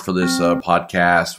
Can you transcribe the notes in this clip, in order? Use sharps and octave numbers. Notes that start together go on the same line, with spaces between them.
C4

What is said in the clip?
for this uh, podcast.